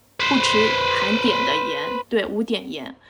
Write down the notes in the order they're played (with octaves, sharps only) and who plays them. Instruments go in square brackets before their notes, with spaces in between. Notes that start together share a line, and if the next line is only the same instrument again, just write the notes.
[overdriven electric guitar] B4 C5